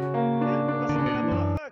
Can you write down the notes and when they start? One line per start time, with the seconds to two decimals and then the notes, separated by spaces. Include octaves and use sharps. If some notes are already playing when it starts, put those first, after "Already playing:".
Already playing: C#3 C#4 F#4
0.14 A#3
0.41 D4
0.68 D4
0.89 D3
0.96 C#3 D4
1.06 B2
1.14 A#2
1.23 E3
1.31 F#2